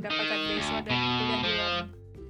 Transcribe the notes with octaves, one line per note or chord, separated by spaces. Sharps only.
D#3
D2
B2
F3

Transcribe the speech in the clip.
mendapatkan beasiswa dan kuliah di luar negeri